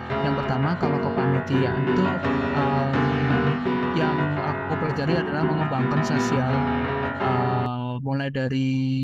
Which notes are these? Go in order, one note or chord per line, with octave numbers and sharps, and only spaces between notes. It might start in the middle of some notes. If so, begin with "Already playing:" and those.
Already playing: E1
D2 C#3
E1
D2 C#3
G1
F#2 C#3 F#3 A#3
G1
F#2 C#3 F#3 A#3
G1
G2 D3 F#3 B3
G1
G2 D3 F#3 B3
F#1
E2 C#3 G3 C#4
F#1
E2 C#3 G3 C#4
E1
E2 D3 G3 A#3
E1
E2 D3 G3 A#3
E2
C#3 F#3 B3
E2
C#3 F#3 B3
G1
F#2 C#3
G1
F#2 C#3
E1
D2 D3 F#3
E1
D2 D3 F#3
A#1
A#2 G3 B3
A#1
A#2 G3 B3
E1
E2 C#3
E1
E2 C#3
F#1
F#2 C#3 G3
F#1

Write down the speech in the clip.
yang pertama kalau kepanitiaan itu um, yang aku pelajari adalah mengembangkan sosial uh, mulai dari